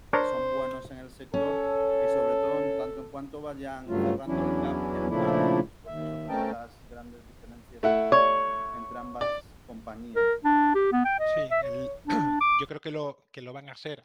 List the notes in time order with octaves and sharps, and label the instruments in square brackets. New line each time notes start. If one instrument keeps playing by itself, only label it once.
[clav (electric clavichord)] D4 A#4 C#5 [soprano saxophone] C5
[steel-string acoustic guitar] C#4 [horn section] A4
[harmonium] G2 C#3 F#3 A3 F4
E2 E3 F#3 C#4 D4 E4
A#2 C#3 F3 A3 D4 E4
D#2 E5
A3 C4 C#4 A#4 G5 A5
[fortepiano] A3 E4 F#5
[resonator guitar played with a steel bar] C#5
[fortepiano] D5
[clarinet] A#4
D4
G4
B3
G5
D#5
E5
C#5
D4
D6